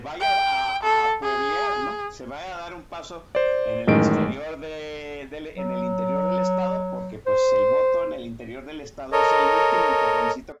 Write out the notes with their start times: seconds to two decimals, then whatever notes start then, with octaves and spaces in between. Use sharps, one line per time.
0.20 G5
0.83 A4
1.23 G#4
3.35 C5 D5
3.87 A1 F#2 A2 D#3 G#3 D7
5.58 F#3
7.27 C5
9.12 A4 A#4 C#5 D#5